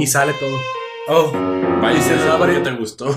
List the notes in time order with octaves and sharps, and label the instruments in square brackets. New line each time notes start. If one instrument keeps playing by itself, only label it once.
[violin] C5
A#4
[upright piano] F#2 F#3
F2 F3
[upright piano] F#2 F#3 [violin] F#4
[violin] A#4
[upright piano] F3